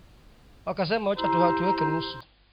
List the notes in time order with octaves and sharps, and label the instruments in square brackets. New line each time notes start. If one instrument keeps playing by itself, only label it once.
[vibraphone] E4 G4 [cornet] C5 [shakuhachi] A#5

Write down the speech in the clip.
Wakasema wacha tuweke nusu.